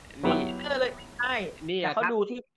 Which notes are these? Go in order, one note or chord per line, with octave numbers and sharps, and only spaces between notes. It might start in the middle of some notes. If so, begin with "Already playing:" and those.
F#3 B3 E4 G4 B4